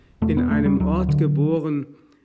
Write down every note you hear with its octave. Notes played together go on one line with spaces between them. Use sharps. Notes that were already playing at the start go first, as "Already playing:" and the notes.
E1 A3
B3
E1 A3
G3
D2 F#3
D3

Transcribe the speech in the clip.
in einem Ort geboren,